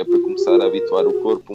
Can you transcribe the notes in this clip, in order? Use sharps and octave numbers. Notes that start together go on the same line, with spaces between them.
F4
F#4
G4
F4
A#4
G#4
F#4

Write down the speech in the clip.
é para começar a habituar o corpo